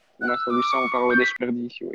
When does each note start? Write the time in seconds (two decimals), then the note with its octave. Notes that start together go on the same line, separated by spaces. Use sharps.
0.22 F#6
0.28 E6
0.50 D6
0.72 C#6
0.95 C#6
1.10 G6
1.21 B6